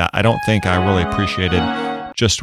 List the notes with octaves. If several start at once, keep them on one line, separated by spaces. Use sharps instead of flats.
G#5
E3 G#3 C#4 F#5
D#5
D#3 A#3 C#4 F#5